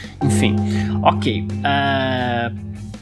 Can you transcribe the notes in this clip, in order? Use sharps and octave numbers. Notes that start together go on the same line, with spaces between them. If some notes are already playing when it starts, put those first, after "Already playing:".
G2 G#3 F4 G5